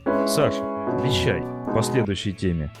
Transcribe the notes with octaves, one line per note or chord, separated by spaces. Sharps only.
G#3 C#4 E4 B4
B2 F#3 C#4
B2 G#3 D#4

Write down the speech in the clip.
Саша, вещай по следующей теме.